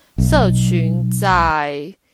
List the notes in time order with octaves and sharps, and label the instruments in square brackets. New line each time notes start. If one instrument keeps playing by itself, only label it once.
[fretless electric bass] B1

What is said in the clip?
社群在